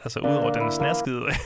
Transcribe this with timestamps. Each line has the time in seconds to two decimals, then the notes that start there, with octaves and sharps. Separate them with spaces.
0.24 D3 A#3 D4
0.42 A#3
0.60 E4
0.80 A#3